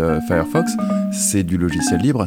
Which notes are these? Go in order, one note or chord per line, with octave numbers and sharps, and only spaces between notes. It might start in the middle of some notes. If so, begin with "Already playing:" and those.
A#3
D4
A#3
A3
G3
G3
D4
C4
A#3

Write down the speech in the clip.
euh, Firefox. C'est du logiciel libre.